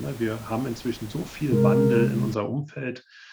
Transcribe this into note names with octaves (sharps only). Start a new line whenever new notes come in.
C3 G#3 A#4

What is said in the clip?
Ne? Wir haben inzwischen so viel Wandel in unser Umfeld.